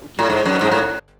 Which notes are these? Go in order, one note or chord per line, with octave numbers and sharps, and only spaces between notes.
A2
G#2
F#2
G#2
A2